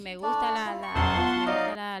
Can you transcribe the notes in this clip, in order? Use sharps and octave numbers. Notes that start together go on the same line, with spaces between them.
A3 D4 D5
E4 F4
C#6
F1 F#2 F#5 A5 C6
B3 F4
F#3 D#4 D5 D#5 F5